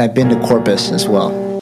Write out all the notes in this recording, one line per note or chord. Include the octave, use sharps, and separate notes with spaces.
C2 A#2 F#3 A3 A#3
G3